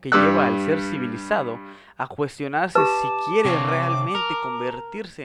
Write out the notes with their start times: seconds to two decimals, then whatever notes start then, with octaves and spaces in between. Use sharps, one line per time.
0.12 G2 G3 D6 E6 F#6
2.75 G4 B4 A5 D6
3.45 C3 C4 C#5
4.15 A#4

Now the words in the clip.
que lleva al ser civilizado a cuestionarse si quiere realmente convertirse